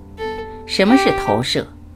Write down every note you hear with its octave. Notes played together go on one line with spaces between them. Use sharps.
A4
G4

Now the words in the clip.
什么是投射？